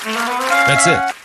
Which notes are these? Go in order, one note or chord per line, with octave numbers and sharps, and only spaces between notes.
A3
A#3
B3
C4
C#4 F5
E5
F5
F#5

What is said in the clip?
That's it.